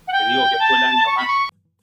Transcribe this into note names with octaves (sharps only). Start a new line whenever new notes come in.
F#5
G5
A5
C#6
B5
C#6